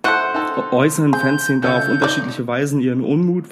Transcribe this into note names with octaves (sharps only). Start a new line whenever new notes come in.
A3 E4 F#4 C5 F#5 C#6
D#4 A4
C4 G#4 G6
C#3 A4 C#5 G6
D#4 C#5 D5